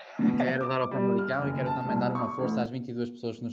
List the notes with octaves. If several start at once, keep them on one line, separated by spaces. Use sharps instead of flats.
B2
D6
G3
F6
F#1
A5
C2
C#6
A1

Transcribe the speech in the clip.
Quero dar ao Famalicão e quero também dar uma força às 22 pessoas que nos